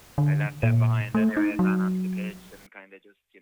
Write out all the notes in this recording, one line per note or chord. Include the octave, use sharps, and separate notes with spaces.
D3
A#2
A3
D#4
F#3